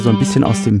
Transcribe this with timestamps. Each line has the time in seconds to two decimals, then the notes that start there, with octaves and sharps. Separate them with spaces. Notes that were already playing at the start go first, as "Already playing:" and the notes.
Already playing: G3
0.46 G3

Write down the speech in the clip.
so ein bisschen aus dem